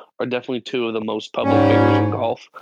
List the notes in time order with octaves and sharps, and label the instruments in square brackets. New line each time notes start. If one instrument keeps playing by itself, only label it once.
[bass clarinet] G#2 [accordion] G3 C#4